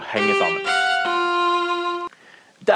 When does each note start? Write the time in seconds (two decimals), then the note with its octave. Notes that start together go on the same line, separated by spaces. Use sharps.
0.16 G4
0.65 F5 F#5
1.04 F4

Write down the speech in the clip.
henge sammen. Det